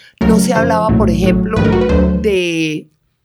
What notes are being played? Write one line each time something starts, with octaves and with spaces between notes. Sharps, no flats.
C#2 C#3 F#3 A3 A#4
F#2 C#3 F3 C5
B1 A2 F#3 A3
A1 A2 F#3
A#1 G#2 D#3 F#3 A3 B4
A#4
F#4
B4
D2 D3 F#3 A3 C5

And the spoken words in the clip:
no se hablaba, por ejemplo, de